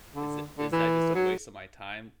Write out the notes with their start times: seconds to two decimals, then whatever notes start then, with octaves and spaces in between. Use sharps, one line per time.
0.15 D3
0.58 D3
0.72 E3
1.15 F#3